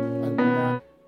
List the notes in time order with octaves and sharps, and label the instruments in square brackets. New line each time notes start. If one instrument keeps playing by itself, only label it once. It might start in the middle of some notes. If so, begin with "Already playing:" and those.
Already playing: [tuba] A#2 [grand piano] C#4
[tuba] B2 [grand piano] B3